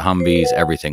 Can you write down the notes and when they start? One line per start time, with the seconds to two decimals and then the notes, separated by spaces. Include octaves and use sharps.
0.20 C5
0.28 A#4
0.36 B4
0.44 F#5